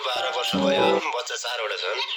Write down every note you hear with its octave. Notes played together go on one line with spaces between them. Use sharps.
D5 F5 G5
G3 C#4 C#5
E4 G4 A4 B4 D5 E5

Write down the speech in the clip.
बाह्र वर्ष भयो। बच्चा चारवटा छन्।